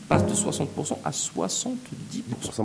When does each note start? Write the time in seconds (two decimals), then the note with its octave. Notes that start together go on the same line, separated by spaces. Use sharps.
0.14 G2 F3 G3 G#3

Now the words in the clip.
passe de 60% à 70%.